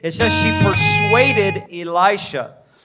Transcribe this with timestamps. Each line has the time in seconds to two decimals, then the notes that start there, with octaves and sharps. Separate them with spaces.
0.20 F#2 A3 A#3 D#4
0.75 G#2 D#3 G#4 D#7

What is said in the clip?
It says she persuaded Elisha.